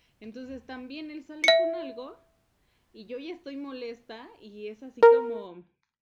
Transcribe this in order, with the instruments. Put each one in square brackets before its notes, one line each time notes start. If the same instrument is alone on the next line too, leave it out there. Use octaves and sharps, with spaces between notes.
[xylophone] E5 C#7
[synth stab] A#4